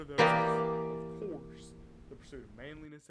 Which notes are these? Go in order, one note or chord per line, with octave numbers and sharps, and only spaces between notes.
E3 A#3 G4 D5 D#5